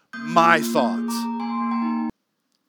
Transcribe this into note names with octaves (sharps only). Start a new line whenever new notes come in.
A#3 D#6 G6
F4
A#3
A#3 D#6 G6
G#4
A#5 D6
G#4
A#3 G#5 C6
A#3
G5 A#5
D#4